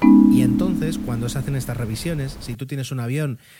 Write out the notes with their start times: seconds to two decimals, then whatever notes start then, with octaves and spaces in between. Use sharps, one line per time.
0.02 G#3 B3 C#4 D#4